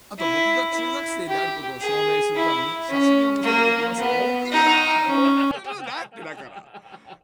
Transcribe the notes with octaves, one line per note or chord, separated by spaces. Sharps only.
E4
E4
G4
G#4
E4
C#4
A#3
B3
D#4
C#4